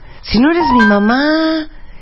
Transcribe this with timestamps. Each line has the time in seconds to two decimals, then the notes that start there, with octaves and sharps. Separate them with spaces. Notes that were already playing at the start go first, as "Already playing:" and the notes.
0.60 A#5
0.70 B5
0.79 G6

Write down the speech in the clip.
Si no eres mi mamá.